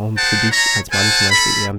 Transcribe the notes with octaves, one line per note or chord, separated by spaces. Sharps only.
G#4 C5 F#5 G5 A5
E4 C#5 A#5
A4 C5 F#5 G#5 A5
C#4 A4 B5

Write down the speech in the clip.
auch für dich als Mann zum Beispiel eher ein